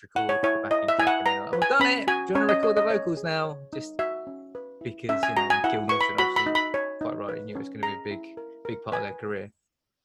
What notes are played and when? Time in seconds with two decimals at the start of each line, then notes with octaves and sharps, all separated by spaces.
0.15 E4 F#5
0.29 C#5
0.43 E4 C#5
0.71 E4 D#5
0.88 E5
0.99 E4 G#5
1.07 F#5
1.26 B4 A#5
1.53 B4
1.62 G#5
1.80 C#4 B5
2.07 F#4 G#5
2.35 C#4 C#5
2.49 D#5
2.63 C#5 D#5
2.77 D#5
2.91 C#5
3.17 G#4
3.45 C#5
3.73 D#4
3.99 F#4 E5
4.27 C#4
4.55 B4
4.81 E4
5.09 C#4 E5
5.23 G#5
5.37 F#4 A#5
5.50 G#5
5.64 E4 F#5
5.89 B4 C#6
6.01 B5
6.18 F#4 B5
6.36 B5
6.46 D#4
6.55 B5
6.74 C#5
7.01 D#4
7.29 B4
7.55 C#4
7.83 G#4 A#5
8.11 E4
8.37 A#4
8.65 A#4
8.92 B4 G#5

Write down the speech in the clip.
record the backing track, and then like, oh, "We've done it. Do you want to record the vocals now?" Just because you know Gil Norton obviously quite rightly knew it was going to be a big, big part of their career.